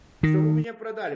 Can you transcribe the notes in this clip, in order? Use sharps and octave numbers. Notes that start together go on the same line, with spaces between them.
D#3